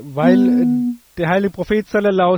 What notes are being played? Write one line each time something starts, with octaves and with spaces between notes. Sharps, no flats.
B3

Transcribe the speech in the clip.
weil äh, der heilige Prophet sallallahu